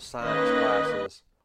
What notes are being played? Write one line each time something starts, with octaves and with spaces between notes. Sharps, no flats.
D#3 A#3 C#4 B4 D#5